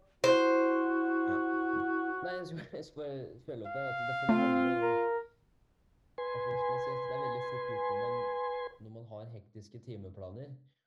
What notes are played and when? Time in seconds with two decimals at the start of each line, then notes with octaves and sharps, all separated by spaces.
0.24 E4 F#4 C5
3.66 F5
4.29 A3 C4 F4
4.82 A#4
6.18 B4 G#5 C6